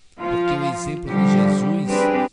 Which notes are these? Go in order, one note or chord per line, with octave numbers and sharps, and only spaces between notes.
F3 F4
D3 F3 G3 G4
C4 D4 G4 G#4 B4